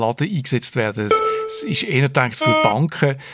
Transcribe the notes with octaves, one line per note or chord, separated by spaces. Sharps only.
A4
D#4